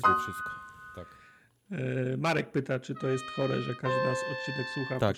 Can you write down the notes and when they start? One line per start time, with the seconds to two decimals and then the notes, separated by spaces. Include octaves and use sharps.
0.03 C6 D#6 F#6
2.97 D#5
3.85 C5 A5